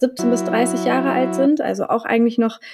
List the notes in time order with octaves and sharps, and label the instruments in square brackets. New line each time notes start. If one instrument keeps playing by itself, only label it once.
[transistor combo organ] F#3 E4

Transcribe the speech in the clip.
17 bis 30 Jahre alt sind, also auch eigentlich noch